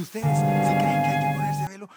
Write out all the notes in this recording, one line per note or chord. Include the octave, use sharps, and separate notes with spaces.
G#1 B2 D3 G3 F5 G#5